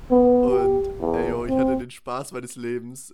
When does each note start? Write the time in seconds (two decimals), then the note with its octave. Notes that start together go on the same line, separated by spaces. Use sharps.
0.11 B3
0.50 G4
1.00 E2
1.48 C4